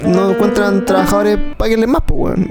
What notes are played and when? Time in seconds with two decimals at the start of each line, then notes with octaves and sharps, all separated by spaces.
0.04 A3
0.15 A#3
0.28 A#3
0.42 B3
0.56 A#3
0.87 C#4
0.98 D4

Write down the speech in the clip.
no encuentran trabajadores, páguenles más, pues weón.